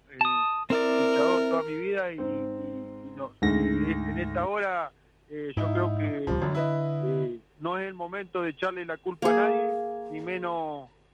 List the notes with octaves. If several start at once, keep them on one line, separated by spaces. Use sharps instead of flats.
A5 D#6
C4 E4 A#4 D5
G#2 C4
D2 G#2 A#6
G#2 D#4 E4
D#1 C#2 F3 G3
A1 F#2 D3
E4 B4 D#5
A#3 G#4